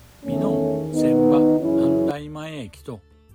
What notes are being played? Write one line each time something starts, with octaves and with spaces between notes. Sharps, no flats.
E2 D#3 A3 C#4
B3 D#4
F#2 C#3 E3 C#4 E4